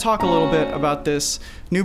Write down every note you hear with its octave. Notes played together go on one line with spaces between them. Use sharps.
A3 C#4 F#4 A#5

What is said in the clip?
talk a little bit about this new